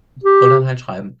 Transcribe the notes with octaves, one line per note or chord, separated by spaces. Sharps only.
G4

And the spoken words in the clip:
soll dann halt schreiben.